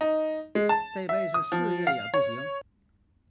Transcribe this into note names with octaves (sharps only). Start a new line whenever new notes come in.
D#4
G#3
A5
E5
D#6
F3
F5
C#5